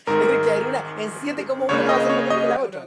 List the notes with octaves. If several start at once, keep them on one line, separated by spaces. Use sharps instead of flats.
G#1 G#2 D#3 A#4
C#2 C#3 A#3 C#5
D#5
C#5
D#5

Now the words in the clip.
Tiene que haber una. En 7,1 no va a ser mejor que la otra.